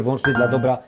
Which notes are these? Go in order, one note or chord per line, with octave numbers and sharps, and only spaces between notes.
G6
A#2 F6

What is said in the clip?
wyłącznie dla dobra